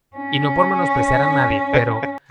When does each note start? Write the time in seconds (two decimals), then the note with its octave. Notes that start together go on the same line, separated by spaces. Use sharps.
0.17 C#4